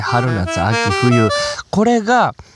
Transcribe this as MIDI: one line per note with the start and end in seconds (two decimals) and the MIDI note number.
0.07 0.23 67
0.26 0.39 52
0.46 0.62 64
0.71 0.88 58
0.89 1.08 67
1.11 1.25 76
1.29 1.52 74